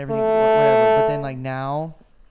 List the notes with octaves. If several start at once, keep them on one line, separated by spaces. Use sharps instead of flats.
A3